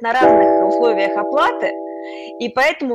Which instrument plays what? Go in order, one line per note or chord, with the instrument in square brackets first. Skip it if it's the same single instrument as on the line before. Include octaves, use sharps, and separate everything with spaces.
[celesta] E4 G4 B4 D5 E5 G#5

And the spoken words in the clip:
на разных условиях оплаты, и поэтому